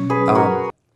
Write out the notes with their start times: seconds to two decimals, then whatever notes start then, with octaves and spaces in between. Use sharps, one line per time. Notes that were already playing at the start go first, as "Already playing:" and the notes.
Already playing: B2 F#3 C#4 C#5
0.10 G#4 B4
0.35 F#4 A#4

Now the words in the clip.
um,